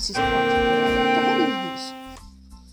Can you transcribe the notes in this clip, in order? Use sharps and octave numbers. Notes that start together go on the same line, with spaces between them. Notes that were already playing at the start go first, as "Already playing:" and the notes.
A#2 D3 A#3 C4 G5